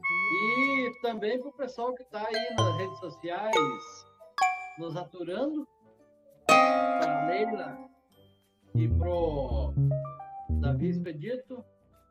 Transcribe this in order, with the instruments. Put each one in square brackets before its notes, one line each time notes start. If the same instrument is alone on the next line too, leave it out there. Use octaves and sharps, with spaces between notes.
[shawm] C#6
[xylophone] E5 F5 G7 [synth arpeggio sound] G6
[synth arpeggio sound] A2 [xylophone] C6 G7
[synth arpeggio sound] A#4 A5 [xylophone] D#6 C#7
[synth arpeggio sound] F#5 C#6 [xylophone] G#6 D7
[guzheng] C4 C#4 [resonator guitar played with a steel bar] D#5 [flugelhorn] F5
[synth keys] A#2
E2
F5
G#1
C#2
C#3
D#5
D6
G5
D#2
C3
F3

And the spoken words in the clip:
E também para o pessoal que está aí nas redes sociais nos aturando. Para a Leila, e pro Davi Expedito